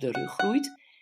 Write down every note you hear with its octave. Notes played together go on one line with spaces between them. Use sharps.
F#5
F#5